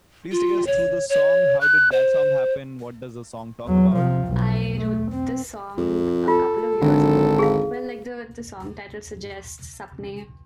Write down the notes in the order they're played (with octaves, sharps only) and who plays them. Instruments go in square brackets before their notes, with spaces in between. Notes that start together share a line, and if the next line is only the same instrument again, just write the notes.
[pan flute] F4
C#5
C#5
F#6
C5
[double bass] E2 F#3
C3 F3
B1
A3
C4
[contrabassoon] F2
[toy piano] F4 [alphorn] A4
[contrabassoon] G#1 [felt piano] D3
[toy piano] G#4 F5